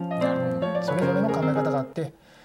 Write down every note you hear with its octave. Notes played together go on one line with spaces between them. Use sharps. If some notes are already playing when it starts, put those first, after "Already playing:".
Already playing: F3 C#4
D#5
C4 C5 D5
F3 C#5
D5
B4 C#5
C#3 A#4 C5
G#4 A#4
C4
G#4 A#4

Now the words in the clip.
なるほど、うん。それぞれの考え方があって